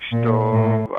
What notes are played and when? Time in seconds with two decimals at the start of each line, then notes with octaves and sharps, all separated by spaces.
0.12 A#2
0.53 A2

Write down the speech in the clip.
что